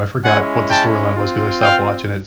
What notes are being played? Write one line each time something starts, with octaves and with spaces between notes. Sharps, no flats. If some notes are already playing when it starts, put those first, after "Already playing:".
G#3 C#4 E4 F#5 G#5
G5 A5
C4 F4
F5 G5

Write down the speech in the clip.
I forgot what the storyline was because I stopped watching it.